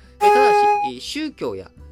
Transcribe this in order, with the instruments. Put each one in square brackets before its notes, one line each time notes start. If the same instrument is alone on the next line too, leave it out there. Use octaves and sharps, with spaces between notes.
[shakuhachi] G#4 [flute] G#5